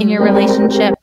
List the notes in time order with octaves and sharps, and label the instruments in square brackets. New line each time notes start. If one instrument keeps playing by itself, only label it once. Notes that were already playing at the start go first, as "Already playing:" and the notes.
[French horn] G3 [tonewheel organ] G#3 C4 G4 A#4
[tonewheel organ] G#3 C4 G4 A#4